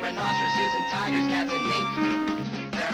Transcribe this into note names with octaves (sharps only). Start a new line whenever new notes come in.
A#5
C#4
D6
D#4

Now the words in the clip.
rhinoceroses and tigers, cats and mink. There